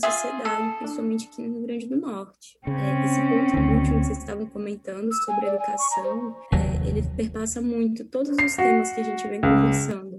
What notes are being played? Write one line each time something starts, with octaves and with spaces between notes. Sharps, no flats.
F4 G#4 E5
A4
D4
C#3 C4 C#4
D2 D#3
E6
G#5
D5
G#5
C#6
A#5
C5
F1 D#2 F#3
C7
F#4
C#2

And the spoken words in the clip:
sociedade, principalmente aqui no Rio Grande do Norte é, esse ponto último que vocês estavam comentando sobre educação, é, ele perpassa muito todos os temas que a gente vem conversando,